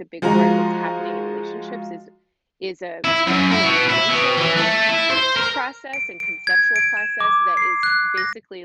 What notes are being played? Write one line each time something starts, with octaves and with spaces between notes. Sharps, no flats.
F3 G#3 F4 F#4 A#5
E4
F#2
E4
B2
E4
B2
E3
A3
E4
C5
A#4
D7
D7
G#6
D7
E7
D6
C7
F#6
A#6